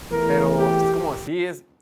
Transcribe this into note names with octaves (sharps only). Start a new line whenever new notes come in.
E2 E3 A3 A#4
G4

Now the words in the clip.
pero estás como así, es...